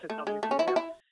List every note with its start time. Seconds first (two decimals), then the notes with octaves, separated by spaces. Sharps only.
0.10 A3
0.27 G#3
0.43 A3
0.51 C#4
0.59 E4
0.68 F#4
0.76 E4